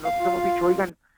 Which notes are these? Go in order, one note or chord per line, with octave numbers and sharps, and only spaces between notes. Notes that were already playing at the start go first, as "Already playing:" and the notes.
F5
F4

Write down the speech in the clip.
Nosotros hemos dicho, oigan,